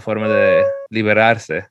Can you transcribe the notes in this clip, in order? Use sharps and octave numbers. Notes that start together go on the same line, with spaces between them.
C#5